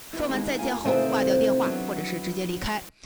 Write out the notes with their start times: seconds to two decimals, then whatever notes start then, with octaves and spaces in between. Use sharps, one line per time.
0.13 B2 E3 E4
0.29 D#2 G#3 G4
0.59 A#3 F4 G#5
0.85 C3 D#3 E3 A3 C4 F4
1.64 E3 F#3 B3 D4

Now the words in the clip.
说完再见后，挂掉电话。或者是直接离开。